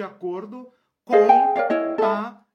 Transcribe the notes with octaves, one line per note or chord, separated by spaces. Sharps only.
G#4 C5 D#5 F5
G5 G#5
A#4 C#5 D5 F5
E4 C#5 D#5
A4 E5